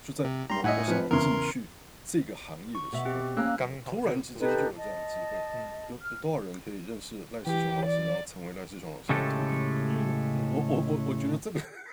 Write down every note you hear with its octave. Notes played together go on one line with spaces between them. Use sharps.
C3
G3 A#5 C6
A2 D#5 E5 F#5 G#5 C#7
F3 C4 B4
E2 C#3 A#4 C6
C#6
B2 E5 C#6
C4 G4
A#3 C#4 F5 A#5 E6 F#6
D#4 G4 A4 B4
D#5 A5
F6
E3 G4
D5
A2 C#3 G#3 A3 G4 A4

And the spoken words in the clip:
就在我我想要进去这个行业的时候，然后突然之间就有这样机会。嗯，有有多少人可以认识赖世雄老师，然后成为赖世雄老师的徒弟？嗯嗯我我我我觉得这个